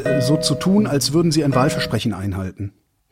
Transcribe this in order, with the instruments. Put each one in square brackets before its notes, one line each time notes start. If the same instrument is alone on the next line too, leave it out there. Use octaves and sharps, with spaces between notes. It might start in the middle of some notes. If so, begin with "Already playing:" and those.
[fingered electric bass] C#3 F3 B3 [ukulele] B4 D#5
[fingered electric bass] B2 A#3 C#4
[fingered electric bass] D#3 F#3 C#4 [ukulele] B4 D#5